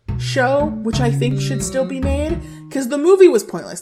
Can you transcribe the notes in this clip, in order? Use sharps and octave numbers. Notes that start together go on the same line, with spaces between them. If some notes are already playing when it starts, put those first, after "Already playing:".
B2
A3
C#3
F3
D#2
D#3